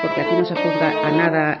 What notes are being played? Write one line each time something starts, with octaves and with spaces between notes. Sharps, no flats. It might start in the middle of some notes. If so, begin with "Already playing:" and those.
Already playing: E4
G#2
A3
F3
D4 D#4
D#3
A3
F#3
E4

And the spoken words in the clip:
porque aquí no se juzga a nada